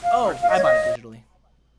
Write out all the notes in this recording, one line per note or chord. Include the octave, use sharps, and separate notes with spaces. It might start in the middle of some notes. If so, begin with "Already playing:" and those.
F5
F5
D#5
C#5
D#5